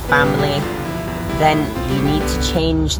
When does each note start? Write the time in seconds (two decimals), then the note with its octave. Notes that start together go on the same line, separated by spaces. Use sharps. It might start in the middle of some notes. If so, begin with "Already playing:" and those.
Already playing: E3
0.09 B3 B4
0.17 B1
0.24 G3 G4
0.38 D3 G3 G4
0.62 E2 F4
0.85 F3 E4
1.07 E2
1.29 G3 E4
1.53 A2
1.75 C4 F4
1.90 G3 G4
1.98 A2
2.05 G3 G4
2.20 D3 B3 B4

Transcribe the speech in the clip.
family, then you need to change